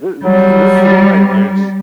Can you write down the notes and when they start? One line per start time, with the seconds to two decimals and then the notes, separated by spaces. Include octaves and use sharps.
0.24 F#3 G3